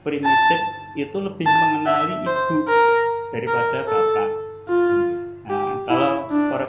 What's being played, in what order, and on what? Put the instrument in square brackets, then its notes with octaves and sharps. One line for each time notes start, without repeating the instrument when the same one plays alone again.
[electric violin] A5
A5
E5
C5
A#4
A#4
A4
F4
G4
E4
D4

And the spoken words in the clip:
primitif itu lebih mengenali ibu daripada bapak. Nah, kalau para